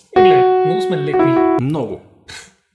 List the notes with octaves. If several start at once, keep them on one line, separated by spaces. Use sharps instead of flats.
F#4
F#4
E4
F#4